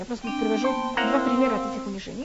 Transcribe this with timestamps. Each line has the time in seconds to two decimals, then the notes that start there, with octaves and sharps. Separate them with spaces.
0.24 C4 D4 G5
0.64 A#3 B3 C5 A5
0.97 A#3 C4 E4 C#5 E5 F#5 A#5
1.27 A#4 F5